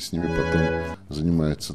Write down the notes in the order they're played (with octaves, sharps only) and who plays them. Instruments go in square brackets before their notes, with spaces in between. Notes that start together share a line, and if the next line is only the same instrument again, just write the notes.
[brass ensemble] E2 [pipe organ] C#4 B4 G#5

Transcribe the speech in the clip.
с ними потом занимается